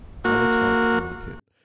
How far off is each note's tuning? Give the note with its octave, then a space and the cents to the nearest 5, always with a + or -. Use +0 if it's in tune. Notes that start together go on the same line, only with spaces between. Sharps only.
A#3 -15 F#4 -25